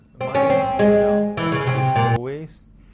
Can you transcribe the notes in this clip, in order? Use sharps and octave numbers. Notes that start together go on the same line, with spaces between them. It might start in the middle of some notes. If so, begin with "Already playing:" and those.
C4
C#4
C4
G#3
E3
C#3
C3
A#2